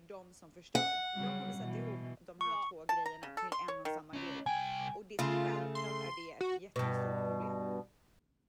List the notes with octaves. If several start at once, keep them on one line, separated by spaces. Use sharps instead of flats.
F#5
C#3 F#3 G3
B2 E3
C#6
A5
A#5
C#3
A4
C6
C#5
D#3
C#4 D#5
C2 G5 G#5
C#3 A3 F4
C6
F#4
G2 B2